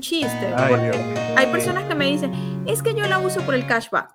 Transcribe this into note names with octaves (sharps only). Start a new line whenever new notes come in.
A#2 B3 D#4
A#2 D#4 F#4
A#2 F4 G#4
D#4 F#4
A#3
D#4 F#4
C#3 F4 G#4
F#3
C#3
C#3
F#3 D#4 F#4
C#3 C#4 F4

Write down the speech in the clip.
chiste. hay personas que me dicen, es que yo la uso por el cashback.